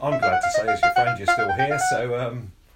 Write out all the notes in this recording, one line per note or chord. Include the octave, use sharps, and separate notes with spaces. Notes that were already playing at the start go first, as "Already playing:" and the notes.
E5
F5
F#5
F5
D#5
F5
F5
F#5
F5
F5
F5
G5
G5
F5
F#5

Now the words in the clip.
I'm glad to say, as your friend, you're still here. So, um,